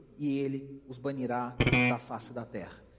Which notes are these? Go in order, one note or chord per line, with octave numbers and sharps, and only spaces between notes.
A2
A#2
B2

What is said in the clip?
e ele os banirá da face da terra.